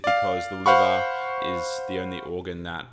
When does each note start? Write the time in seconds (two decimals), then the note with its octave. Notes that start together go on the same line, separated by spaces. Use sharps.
0.04 D5 F5
0.66 C5 F5 F#5 B5 C#6